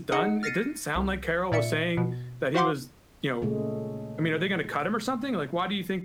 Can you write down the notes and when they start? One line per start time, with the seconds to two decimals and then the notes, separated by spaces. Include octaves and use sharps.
0.12 D#4 G#4 D#5 F#5 C#7
0.43 F6 A6 A#6 C7 C#7 D#7
0.95 C2
1.52 A#2 D5 E5 C#7
1.97 B2
2.54 F#4 C5 F5 F#5 C6 D6
3.42 A#2 C#3 G#3 A3